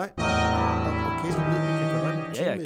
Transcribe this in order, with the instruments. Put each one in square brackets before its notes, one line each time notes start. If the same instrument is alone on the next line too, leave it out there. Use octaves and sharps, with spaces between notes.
[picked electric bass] E2 A2 [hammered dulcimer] C3 F#3 [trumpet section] G4 A#4 D#5
[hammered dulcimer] G2 D4 [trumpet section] E4
[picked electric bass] D#3 E3 [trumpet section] C#4 G4 D#5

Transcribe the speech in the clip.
Nej. Og, og Kessel ved, vi kan gøre det. Ja, ja.